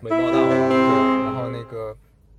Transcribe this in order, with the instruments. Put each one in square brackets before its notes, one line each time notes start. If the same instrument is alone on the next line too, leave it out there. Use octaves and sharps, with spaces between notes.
[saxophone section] E4
C3
C3
C4
G#3